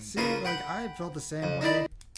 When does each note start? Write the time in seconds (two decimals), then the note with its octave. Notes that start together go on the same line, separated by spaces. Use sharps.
0.17 C#3 A#3 F4 B4
0.45 F#5 G5 B5
1.42 F2
1.61 D#4 E4 D5 B5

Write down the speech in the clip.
See, like I had felt the same way.